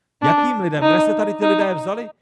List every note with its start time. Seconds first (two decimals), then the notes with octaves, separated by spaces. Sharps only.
0.22 D4
0.82 D#4
1.42 D#4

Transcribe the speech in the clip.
Jakým lidem? Kde se tady ty lidé vzali?